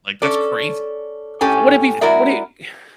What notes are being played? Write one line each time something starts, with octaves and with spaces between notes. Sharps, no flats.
C#4 A4 D5
A2 C#4 G4 A4 G#5
G#3 E4 F#4 A#4 D5 E5